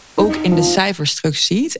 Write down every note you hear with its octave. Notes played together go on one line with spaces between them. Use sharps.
D#4
F3